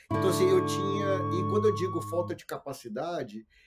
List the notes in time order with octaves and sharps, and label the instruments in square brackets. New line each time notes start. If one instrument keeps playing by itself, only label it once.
[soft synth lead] G#2 [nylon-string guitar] D3 E4 [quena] C#6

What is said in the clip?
Então assim, eu tinha e quando eu digo falta de capacidade,